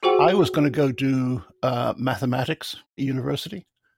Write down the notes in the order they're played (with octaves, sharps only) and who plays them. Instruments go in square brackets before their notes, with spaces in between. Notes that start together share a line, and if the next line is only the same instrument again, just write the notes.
[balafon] F4 F#4 G#4 C5 F#5 G5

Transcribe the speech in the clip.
I was going to go do uh, mathematics at university.